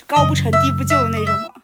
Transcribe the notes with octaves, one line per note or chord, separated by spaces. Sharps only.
F#2 C#3 E3 D#5
E5
E5
D#5
E5